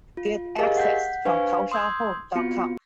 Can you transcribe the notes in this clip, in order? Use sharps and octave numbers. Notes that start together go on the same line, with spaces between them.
F4
G4 G#4 A#4 D#5 F5 G#5
F#5 G6 B6
D4 B4 C5 F5 G#5 C#6
C6 D#6 E6 G6 G#6
B3 C4 F4 F#4 C#7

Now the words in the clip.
，get access from 淘沙 home.com。